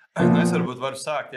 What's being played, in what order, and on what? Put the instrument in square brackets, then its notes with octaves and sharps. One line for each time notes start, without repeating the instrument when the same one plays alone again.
[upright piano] A#2 F3 B3 F4